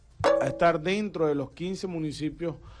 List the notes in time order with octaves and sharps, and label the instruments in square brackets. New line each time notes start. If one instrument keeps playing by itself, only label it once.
[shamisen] E3 C#5 D5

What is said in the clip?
a estar dentro de los 15 municipios